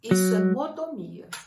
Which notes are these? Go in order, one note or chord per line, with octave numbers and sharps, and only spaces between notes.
F#3